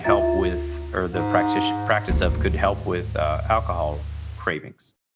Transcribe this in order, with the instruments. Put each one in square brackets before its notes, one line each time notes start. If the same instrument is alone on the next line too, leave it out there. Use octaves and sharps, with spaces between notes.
[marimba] D2 E4 F4 E5 A#5 A6
[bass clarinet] G#2
[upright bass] D2 G#2